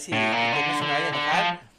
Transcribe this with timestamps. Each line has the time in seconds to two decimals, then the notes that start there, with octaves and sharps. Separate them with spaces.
0.12 A2
0.33 A#2
0.53 D3
0.82 D3
1.13 D3
1.32 F3